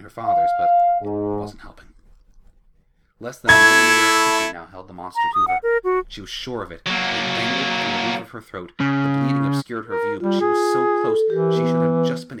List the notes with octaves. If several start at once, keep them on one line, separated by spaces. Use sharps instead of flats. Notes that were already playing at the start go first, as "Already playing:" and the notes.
F5
G#2
A3 E4 G#6
A#5
D#6
F#5
A#4
F#4
F#3 A#3
C#3
A#4
G3 F4
G#4
A4
E3 G4 A#4
B3 B4